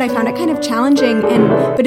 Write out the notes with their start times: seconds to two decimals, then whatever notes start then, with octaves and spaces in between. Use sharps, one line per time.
0.07 B3 C#5
0.53 D4
0.96 D4 A4 C5
1.22 G#3 F#4 G#4 A4 D5
1.36 C3 D#3 E3 G#3 C#4
1.50 G#4 A4 B4 C#5 D5 E5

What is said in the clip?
I found it kind of challenging, and but